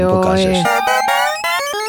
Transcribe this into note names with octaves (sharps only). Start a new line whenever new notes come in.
G5 G#5